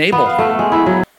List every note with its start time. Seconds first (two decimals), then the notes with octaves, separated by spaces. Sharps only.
0.12 B3
0.26 F5
0.39 A3
0.59 G#3
0.72 E4
0.86 F#3